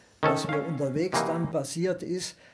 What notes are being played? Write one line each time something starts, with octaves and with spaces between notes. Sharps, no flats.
D#3 C#4 A4
C#4 F5
C3 E3 F#3 A#3 D#4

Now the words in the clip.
was mir unterwegs dann passiert ist,